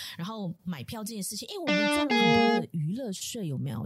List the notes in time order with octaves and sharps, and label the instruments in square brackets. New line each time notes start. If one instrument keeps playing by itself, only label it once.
[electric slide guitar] D4
[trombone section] A#3 [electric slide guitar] G#4